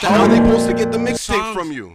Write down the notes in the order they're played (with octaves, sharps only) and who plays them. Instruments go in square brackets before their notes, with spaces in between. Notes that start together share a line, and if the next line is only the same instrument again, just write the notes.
[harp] G#2
E3
F#2
A#2
F2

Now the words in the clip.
the How are they supposed to get the the mixtape from you?